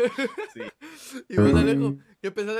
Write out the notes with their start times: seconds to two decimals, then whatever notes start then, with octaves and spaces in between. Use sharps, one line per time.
1.38 G#2
1.45 C#3
1.53 E2
1.61 C#3